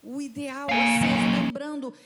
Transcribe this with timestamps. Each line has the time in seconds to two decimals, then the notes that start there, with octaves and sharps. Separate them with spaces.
0.69 A#3 F5 G#5
1.01 F#3 D#4